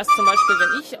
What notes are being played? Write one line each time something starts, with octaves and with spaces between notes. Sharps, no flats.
D6
D6
D#6
F6
G6